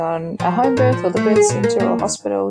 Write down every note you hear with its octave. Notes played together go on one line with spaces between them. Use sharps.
F3
A#4
A2
F3
A3
G#4
B2
A#3
A#3
D#2